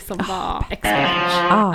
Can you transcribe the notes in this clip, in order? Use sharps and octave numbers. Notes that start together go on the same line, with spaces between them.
G#2
C#3
F3